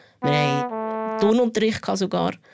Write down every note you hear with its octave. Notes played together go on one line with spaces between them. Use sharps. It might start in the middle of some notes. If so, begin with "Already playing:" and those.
B3
A3